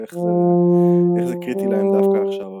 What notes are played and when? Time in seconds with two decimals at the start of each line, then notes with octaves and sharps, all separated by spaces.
0.14 F3
1.54 G3